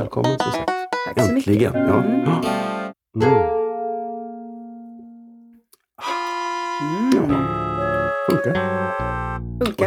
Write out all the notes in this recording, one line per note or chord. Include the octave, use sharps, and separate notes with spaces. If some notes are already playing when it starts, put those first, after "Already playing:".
D#4
B3
E3
F#4
B4
E5
B2 C#4 F4 C#5 D#5
F3 G3 A3
A#3 G#4 A4
F4 B5
D2 A2 F3 G#4 E5
C#5
G2 F#3 G4 A4 C5
A#1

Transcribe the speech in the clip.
Välkommen som sagt. Tack så mycket. Äntligen. Ja. Mm. Ja. Mm. Mm. Ja. Funkar. Funkar.